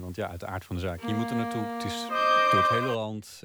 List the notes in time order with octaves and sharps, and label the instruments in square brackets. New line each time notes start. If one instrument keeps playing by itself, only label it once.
[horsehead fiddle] A#3
[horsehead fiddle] C5 [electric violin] D#5 G6 [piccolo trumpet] D6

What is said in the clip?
Want ja, uit de aard van de zaak. Je moet er naartoe. Het is door het hele land.